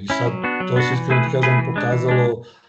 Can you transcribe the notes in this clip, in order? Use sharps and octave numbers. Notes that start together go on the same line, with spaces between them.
C#4 E4
F#3
B3 D4 F#4
F#3
B3 D4 F#4
E3
A3 E4 G#4 B4
E3
A3 E4 G#4 B4
E3
G#3 D4
E3
G#3 D4